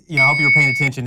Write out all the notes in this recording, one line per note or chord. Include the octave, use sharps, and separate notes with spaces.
C#7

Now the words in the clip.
You know, I hope you were paying attention.